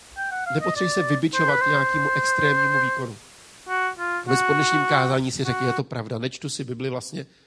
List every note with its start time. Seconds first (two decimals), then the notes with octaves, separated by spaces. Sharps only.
0.17 G5
0.32 F#5
0.46 F5
0.61 D#5
0.76 D5
1.34 C5
1.49 B4
1.61 C5
3.69 F#4
3.98 F4
4.28 F#4
5.45 F#4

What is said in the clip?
nepotřebuji se vybičovat k nějakému extrémnímu výkonu. Aby po dnešním kázání si řekl, je to pravda, nečtu si Bibli vlastně